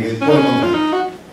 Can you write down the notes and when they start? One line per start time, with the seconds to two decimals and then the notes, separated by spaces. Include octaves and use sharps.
0.21 C#4
0.29 D#4
0.37 C#4
0.63 F4
0.74 D#4
0.93 F#4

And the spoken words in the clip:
que puedo encontrar.